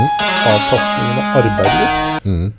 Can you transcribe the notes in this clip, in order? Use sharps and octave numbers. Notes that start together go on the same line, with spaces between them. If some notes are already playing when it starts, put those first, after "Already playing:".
Already playing: G#5
G#3
F#3
G#3
C#4
G#3
D#5
D#3 F#5